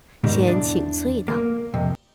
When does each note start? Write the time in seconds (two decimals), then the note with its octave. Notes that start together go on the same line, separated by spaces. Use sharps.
0.24 G#2 B2 D#3 G3
0.47 E2 D4
1.28 A#3
1.74 F2 C3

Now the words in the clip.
先请罪道